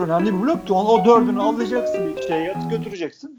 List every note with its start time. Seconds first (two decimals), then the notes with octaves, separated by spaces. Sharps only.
0.19 E4
0.54 F#3
0.96 F#5
1.16 B3
1.41 D4
1.60 F#4
1.76 D#5
1.94 G4
2.17 C5
2.32 G#5
2.55 E2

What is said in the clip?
önemli bir blok ki onu, o dördünü alacaksın bir şeye götüreceksin